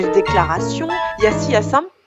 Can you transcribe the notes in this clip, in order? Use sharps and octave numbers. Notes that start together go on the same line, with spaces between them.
D#4 A4 A#4
D#2 D3 A#5 C#6 F6 C7
A#2 A3 C#4 A#4
E5 A5 B5 G#6
G#1 C#6 G#6 C7
G#2 E3 D4 D#4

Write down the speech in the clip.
les déclarations, il y a ci, il y a ça.